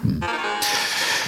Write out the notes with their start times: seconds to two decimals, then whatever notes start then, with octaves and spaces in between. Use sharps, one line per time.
0.22 F3
0.27 A#3
0.32 D#4
0.38 D#3
0.43 G#3